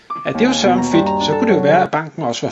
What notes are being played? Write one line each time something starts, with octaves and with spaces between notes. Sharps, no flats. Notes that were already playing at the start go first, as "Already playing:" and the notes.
D6
D#2
G#5
B2
A#5
G2
A#5
D4
A4
F#3
C#3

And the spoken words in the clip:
at det er jo sørm fedt, så kunne det jo være, at banken også var